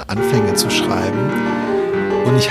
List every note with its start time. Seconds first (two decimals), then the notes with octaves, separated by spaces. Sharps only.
0.16 A#2 G4
0.33 D4 G#4
0.48 G3 F4
0.65 A#2 D#4
0.81 A#2 F4
0.97 D4
1.12 G3 D#4
1.29 A#2
1.46 D4 F4
1.62 G#3
1.67 G4
1.77 F3
1.89 G2 G4
2.10 D4 G#4
2.26 G#3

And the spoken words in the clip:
Anfänge zu schreiben. Und ich